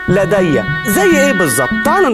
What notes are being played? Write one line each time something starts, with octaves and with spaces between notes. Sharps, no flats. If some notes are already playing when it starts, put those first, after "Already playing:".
Already playing: F#4
D3
E3
F#3
F#3
D3
E3
F#3
G3
A3
A3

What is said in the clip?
لدي. زي إيه بالظبط؟ تعال